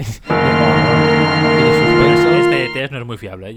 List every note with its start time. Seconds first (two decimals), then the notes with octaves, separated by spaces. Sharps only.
0.30 F#1 D#3 A3 A#3 A#4 C6 F6
1.86 F4